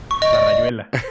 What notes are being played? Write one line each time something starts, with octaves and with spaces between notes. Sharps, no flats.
C#6
D#5
D5